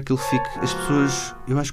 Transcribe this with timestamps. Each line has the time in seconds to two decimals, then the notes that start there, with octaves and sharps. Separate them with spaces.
0.15 A#4 C5 C#5 G#5 A5
0.55 F3 G#3 A#3 B3 F4 F#4